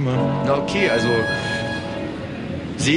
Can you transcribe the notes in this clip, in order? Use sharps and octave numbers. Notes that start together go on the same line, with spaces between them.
F#1
G#5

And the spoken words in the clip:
mal. Na okay, also sehe